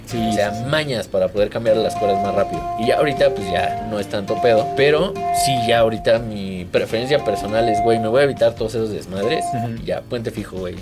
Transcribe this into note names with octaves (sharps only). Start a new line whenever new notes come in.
F3
F3
F4
F4
F4
F4
G4
F4
A#3
D4
F4
G4
F4
G4
F4
D4
F4
F4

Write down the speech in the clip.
Sí, o sea, sí, sí. mañas para poder cambiar las cuerdas más rápido. Y ya ahorita, pues ya no es tanto pedo. Pero sí, ya ahorita mi preferencia personal es, güey, me voy a evitar todos esos desmadres. Y ya, puente fijo, güey.